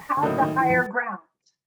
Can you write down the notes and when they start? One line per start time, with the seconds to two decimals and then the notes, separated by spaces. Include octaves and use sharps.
0.17 D3
0.23 A2 C#3 F#3 A#3 D#4
0.41 D#3
0.59 E3
0.70 F3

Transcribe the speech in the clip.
have the higher ground.